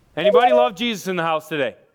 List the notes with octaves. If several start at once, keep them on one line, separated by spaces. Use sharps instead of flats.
D#5
B4
F#5
D#5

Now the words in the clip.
Anybody love Jesus in the house today?